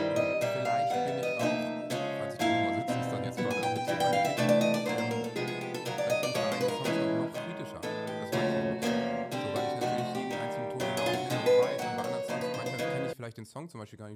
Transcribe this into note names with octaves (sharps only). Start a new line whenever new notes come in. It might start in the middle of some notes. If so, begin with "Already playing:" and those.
Already playing: G2 D#3 G3 C4 E4
D#5
A#2 G3 A#3 E5
F5
G#2 E3 G3 B3 F#5
E5
D#5
D2 C3 F3 A#3 D#4 E5
C#3 F3 G#3 C#4
G#2 F3 A#3 E4 F5
E2 B2 G3 C4 D#4
A#2 F#3 B3 E4 F#5
G#5
G5
G5
G2 E3 G3 C4 E4 G5
G5
F5
E5
C3 E3 A3 D4 D5
D5
D#5
D5
A#2 F#3 A#3 C5
C5
A#4
A4
C3 F3 G#3 B3 G#4
G#4
G4
A4
D2 C#3 F#3 A#4
D5
D#5
D5
G#2 F3 G#3 C#5
C5
B4
A#4
A2 E3 G#3 C#4 E4
F#2 D#3 G#3
A2 E3 G#3 A4
G4
D#2 C#3 F3 A3 C#4 F#4
E2 C3 F3 A#3 C#4
D3 G3 C4 G4
F#4
F2 C3 F3 A3 F#4
F#4
G4
D#3 G3 A#3
F#2 C#3 F#3 G4
G#4
F4
F#4
D3 F3 G#3 C4 A4
B4
C#5
D#3 F#3 A#3 F#5
C5
C#5
F#2 C#3 F3 A#3 D#4 C5
B4
C5
C5
F#2 C#3 E3 G#3